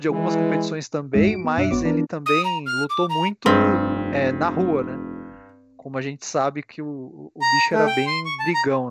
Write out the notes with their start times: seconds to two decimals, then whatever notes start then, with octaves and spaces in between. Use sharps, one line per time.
0.11 E3 G#3
1.13 A1 F2 G#2 G#3 D#4 E5
1.27 F#4 D7
1.44 B3
1.57 F#2 B2 D4 E5 F#6
1.71 G#1 B3 F#4 C#5 D6
1.85 E3 B3 D4 A#4
2.26 D#6
2.45 A#5
2.66 F6
2.90 D6
3.10 A#5
3.46 F1 G2 C4
7.41 A#5
7.73 A3
7.87 G5
8.07 C6
8.25 C#6
8.40 A5
8.54 A#5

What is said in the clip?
de algumas competições também, mas ele também lutou muito é, na rua, né? Como a gente sabe que o, o bicho era bem brigão,